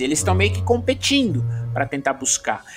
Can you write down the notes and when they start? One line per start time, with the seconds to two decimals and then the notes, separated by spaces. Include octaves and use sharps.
0.15 F#2
1.24 A#2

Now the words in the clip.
Eles estão meio que competindo para tentar buscar.